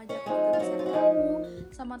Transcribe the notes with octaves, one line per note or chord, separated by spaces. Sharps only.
C#4 C#5
F3 G#3 C4 D#4 G#4
F4
F#3 F#4
F4
F#4
F3 G#3 A#3 D#4 G#4